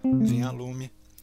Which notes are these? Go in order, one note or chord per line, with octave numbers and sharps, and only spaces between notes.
C4
C3
A3
B2